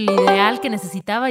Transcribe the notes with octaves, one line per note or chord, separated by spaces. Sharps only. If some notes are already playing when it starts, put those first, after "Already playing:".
D5
B4
G4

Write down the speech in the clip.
lo ideal que necesitaba